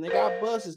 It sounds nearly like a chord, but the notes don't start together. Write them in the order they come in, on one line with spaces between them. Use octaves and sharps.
A#4 C5 F5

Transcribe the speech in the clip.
They got buses.